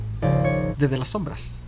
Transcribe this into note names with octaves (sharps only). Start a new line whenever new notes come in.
D#2 C#3 F3 D5
C#5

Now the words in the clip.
desde las sombras.